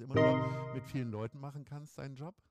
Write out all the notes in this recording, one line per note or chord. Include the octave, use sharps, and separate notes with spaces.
A1 C3 D#3 A#4 D#5 C6